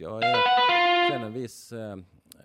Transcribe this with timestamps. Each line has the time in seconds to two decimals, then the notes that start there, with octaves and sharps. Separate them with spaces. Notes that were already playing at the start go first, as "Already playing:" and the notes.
0.23 F5
0.34 B4
0.46 F#5
0.57 B4
0.69 F4